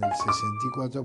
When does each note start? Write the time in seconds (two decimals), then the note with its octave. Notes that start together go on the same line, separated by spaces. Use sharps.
0.03 F5
0.11 G#5
0.20 C#6
0.28 D6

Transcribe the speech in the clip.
el 64,